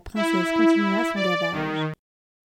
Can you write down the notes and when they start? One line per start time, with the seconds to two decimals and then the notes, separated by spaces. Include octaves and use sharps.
0.15 E4
1.16 D5
1.53 D#3